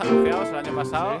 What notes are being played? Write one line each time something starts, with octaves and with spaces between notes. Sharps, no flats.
A3 A#3 C4 D4 F4 G4
E4 A4
B1 G2 C3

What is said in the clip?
anunciados el año pasado